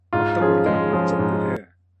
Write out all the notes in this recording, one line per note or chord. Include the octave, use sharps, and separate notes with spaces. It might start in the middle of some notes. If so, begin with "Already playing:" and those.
G#2 F4
F3 C#4 G#4
G#2 G#3
F3 C#4 G#4
G#2